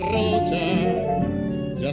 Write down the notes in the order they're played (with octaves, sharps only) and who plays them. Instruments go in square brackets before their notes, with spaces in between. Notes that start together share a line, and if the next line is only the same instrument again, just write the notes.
[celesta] A5
F4 E5 G5
F4 F5
G4
G4
A#4 F5
E5
D5
F5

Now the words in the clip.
rocha ya